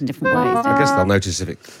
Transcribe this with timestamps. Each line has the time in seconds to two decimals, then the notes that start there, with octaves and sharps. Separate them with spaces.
0.25 C5
0.34 B3
0.44 F#4
0.54 A#3
0.64 C#4